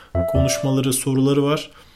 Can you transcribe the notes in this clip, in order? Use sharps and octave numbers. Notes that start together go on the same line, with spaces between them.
F2 E5
E2 D5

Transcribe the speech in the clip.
konuşmaları, soruları var.